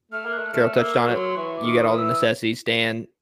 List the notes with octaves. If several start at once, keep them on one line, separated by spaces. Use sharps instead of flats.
A3 F6
A#3
F#6
A3
A3 F6
E6
A#3
F#3 C#6
C6
E3 C#6
D6
D#3
D#6
E3
E6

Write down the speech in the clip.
Carol touched on it. You got all the necessities: stand,